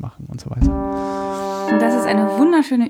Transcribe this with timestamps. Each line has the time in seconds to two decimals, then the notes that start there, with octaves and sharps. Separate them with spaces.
0.61 G3 C#4
1.68 D#4 D5